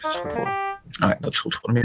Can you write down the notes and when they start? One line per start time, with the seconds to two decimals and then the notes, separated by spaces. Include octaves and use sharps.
0.04 D#4
0.14 F3
0.24 D3
0.35 A#3
0.45 G4